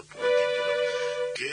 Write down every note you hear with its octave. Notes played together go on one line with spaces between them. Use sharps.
B4 D5